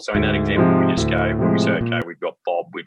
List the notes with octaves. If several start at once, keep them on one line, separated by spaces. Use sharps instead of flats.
D2 G#2
C3 F3 G#3
D2 A2
C3 F3 G#3
A#2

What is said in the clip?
So in that example we just gave, where we say, okay, we've got Bob, we've